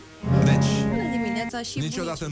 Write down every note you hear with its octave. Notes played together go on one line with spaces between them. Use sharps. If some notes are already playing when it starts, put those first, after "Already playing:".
F1 F2 C#3 G3 G#3
A#3